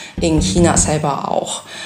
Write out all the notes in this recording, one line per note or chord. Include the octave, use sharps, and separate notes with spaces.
E2
F#2
G2
F2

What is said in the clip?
in China selber auch.